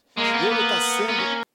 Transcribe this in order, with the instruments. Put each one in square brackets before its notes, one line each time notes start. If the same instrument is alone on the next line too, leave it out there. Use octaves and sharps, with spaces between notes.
[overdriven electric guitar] G#3 [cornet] A#3
[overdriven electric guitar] B3
[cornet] A#3 [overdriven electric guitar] B3
[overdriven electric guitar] B3
C#4